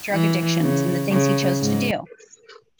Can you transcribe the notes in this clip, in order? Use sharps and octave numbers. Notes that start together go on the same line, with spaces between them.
E3
C#3
C#3
G#2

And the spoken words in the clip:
drug addictions and the things he chose to do.